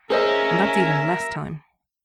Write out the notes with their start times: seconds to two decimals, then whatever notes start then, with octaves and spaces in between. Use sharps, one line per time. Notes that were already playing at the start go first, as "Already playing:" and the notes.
0.10 C#4 G#4 A#4 C5 D#5 E5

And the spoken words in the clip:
And that's even less time